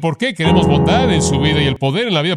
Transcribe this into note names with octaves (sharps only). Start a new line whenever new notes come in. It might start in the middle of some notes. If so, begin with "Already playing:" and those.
E1 F#2 E3 A#5 F7